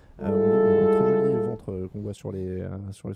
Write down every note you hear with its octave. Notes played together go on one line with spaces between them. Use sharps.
G3 G#3 E4 F4 A4